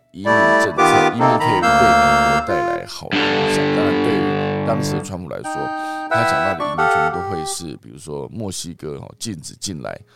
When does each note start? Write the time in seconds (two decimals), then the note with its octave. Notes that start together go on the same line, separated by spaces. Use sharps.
0.26 G3 A3 E4 D5
0.78 D#3 B3 F4 G4 B4 D6
1.20 C3 A#3 C4 D#4 A4
1.40 D#3 A#5 B5
1.62 D2 A#3 F5 E6 G6
2.48 F4
3.13 G2 D3
5.44 D#4 G5
6.11 E4 B4 E5 F#5 G5 E6
6.60 D4 D5 C#6
6.78 G4 A4 F5 F#5
7.12 G4